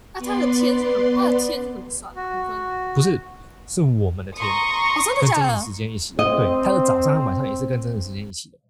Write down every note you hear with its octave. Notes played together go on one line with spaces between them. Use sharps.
B3 B4 D5 C6
F#4
A#5 C6 C#6 D#6
C4 C5 D#5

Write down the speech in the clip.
那、啊、它的天是什么？它的天是怎么算的？五分？不是，是我们的天哦，真的假的？跟真实时间一起的。对，它的早上和晚上也是跟真实时间一起的。